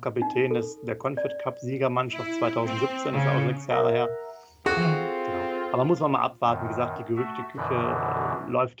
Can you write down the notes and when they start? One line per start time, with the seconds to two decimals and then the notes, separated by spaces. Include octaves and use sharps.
0.22 D#4
0.51 A4
1.17 D5
2.12 E4
2.64 C4
3.11 C#3
3.71 A#4 E5 F#5 A#5
4.66 C4 F4 F#4 G#4 A4
6.45 F#2 D#3
7.16 A3 F#4 E5
7.57 F#2 B2 D3 E3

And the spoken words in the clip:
Kapitän des, der Confed Cup-Siegermannschaft 2017, das ist auch sechs Jahre her. Mhm. Genau. Aber muss man mal abwarten. Wie gesagt, die Gerüchteküche äh, läuft